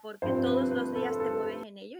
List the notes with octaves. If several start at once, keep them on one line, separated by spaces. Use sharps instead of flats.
G2 F3 C4 C5
B4
B4
A4
A4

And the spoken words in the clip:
porque todos los días te mueves en ello.